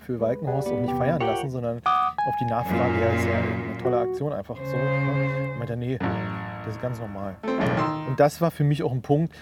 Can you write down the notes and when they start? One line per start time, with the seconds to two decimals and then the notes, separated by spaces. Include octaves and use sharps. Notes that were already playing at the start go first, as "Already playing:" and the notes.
0.20 G#3 B4
0.47 G3 G#4 F#5
0.66 B3 G4 D5
0.88 E2 C3 G4
1.21 F4 G4 A#4 C#5 F#5 G5
1.86 F#5 D6 D#6
2.18 G#5
2.64 F#2 A#2
3.85 F#4
4.56 C#3 C5
6.00 A1 F#2
7.43 A3 C4
7.58 B1 A2 C#3 E3
7.77 D#3 C6 E6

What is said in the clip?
für Walkenhorst auch nicht feiern lassen, sondern auf die Nachfrage, ja, ist ja eine tolle Aktion, einfach so. Ne? Und meinte er, nee, das ist ganz normal. Ja. Und das war für mich auch ein Punkt.